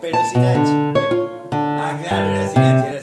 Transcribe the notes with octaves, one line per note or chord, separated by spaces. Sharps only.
A5
B2
D3
C#5
F4
D3
G2
C3